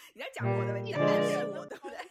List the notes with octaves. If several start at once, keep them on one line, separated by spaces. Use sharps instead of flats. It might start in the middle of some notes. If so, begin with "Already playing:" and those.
A#2 G3
D3 F3 G#3 D5